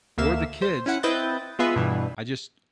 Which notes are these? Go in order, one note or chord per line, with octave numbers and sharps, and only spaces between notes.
D2 A#3 E5 F5 E7
C5
C#4 E4 F#5
C4 E4 B4 D#5 G6 A6
G#3 B3 F4 G#4 B4 E5
G2 B2 E3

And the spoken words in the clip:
or the kids. I just,